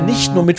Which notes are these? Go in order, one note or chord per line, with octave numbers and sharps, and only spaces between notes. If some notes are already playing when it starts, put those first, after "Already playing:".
Already playing: C#3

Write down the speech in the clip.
nicht nur mit